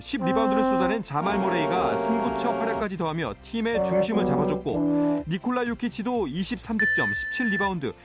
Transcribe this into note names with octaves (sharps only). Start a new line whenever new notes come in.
C4
C3 F#3 A3 A#3 C#4 A#4
F#2 F#3 D5
F#3 G3 B3
E3 D4
A6